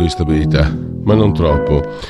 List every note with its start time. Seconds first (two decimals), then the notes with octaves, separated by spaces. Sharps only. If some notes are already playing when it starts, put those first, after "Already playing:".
Already playing: F#4
0.26 D#2 D#3
0.68 E1
1.07 D#2 D#3
1.48 G#1 B4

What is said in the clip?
di stabilità ma non troppo.